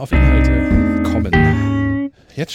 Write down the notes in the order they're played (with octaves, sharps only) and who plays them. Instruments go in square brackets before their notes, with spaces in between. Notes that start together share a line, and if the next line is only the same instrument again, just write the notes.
[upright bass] C2 A3 [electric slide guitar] C4 D4 D#4
[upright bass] E2 A3
[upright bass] D#2 G#2 [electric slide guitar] D#3 G4
[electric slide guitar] C#4